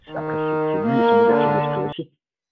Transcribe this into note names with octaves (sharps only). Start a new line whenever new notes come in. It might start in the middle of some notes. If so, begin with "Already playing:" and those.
D#3
A#3
D3